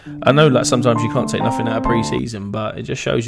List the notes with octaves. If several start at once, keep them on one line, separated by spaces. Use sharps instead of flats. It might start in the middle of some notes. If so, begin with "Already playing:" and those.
D3
A3
D3
D3
D3 A5 C6
A3
C4 G5 A#5
C4
D2 A5 C6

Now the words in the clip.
I know like sometimes you can't take nothing out of pre-season, but it just shows